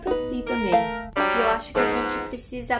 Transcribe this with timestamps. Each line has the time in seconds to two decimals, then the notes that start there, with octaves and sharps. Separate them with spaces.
0.07 D#4 B4
0.47 A#4
0.72 A3 F5
1.17 F#3 G3 D4 G5
1.75 G#2 F3 B3 C5